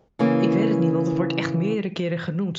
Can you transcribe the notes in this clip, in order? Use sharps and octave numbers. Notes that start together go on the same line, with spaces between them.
C#3 E3 A#3